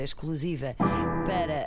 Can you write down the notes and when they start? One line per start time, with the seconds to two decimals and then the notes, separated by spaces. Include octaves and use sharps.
0.80 F1 E2 G3 D6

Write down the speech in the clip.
é exclusiva para